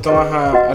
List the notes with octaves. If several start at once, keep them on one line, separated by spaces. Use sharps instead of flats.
C#4 G#4 B4 D#5
F#4 B4 D#5 F#5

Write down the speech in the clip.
Tomás, a, a